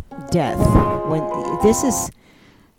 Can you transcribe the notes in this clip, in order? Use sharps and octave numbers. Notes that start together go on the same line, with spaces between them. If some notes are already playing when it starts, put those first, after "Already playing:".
C#4
F5
F4
G#3
C5
G#3
B4
F4
C4
F3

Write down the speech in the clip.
death. When this is